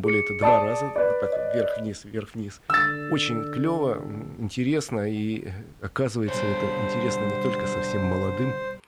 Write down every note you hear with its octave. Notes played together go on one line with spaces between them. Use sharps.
G#4 C#7
D5 A5 D#6
B4 D5
C#5 D#5
D3 E6 A6
B2 D3 G3 C5 C#5